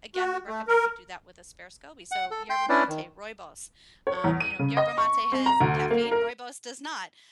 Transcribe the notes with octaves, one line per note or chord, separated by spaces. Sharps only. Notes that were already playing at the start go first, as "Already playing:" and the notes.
F#4
A3
A#4
F#5
A4
G5 C6 G6
C#4 D4 E4 B4 D5
D#3
C#5
E2
D#7
C#3
D#5
C#6
C4
A#5
D2
A#3
A#4